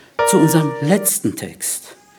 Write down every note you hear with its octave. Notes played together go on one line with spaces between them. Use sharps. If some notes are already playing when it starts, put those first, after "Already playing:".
A#4 D5